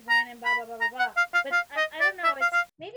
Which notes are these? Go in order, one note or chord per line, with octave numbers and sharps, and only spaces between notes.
A#5
B5
A#5
F#5
F5
F5
F5
D#5
D5
E5
F5
F5